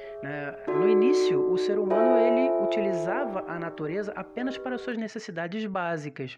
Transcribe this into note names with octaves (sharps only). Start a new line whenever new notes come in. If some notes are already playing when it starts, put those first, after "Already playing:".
Already playing: G#4 C#5 E5
D#4 F#4 A4 D5
F4 A4 C5 E5 G#5
D#4 G4 A#4 D5 G5
G4 B4 D#5